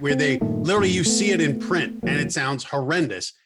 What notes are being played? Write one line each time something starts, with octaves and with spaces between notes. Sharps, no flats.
C4
G2 A#2 D#3 A3
F#2 A2
A3 B3
F1 E3 F#3 A#3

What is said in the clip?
Where they literally you see it in print and it sounds horrendous.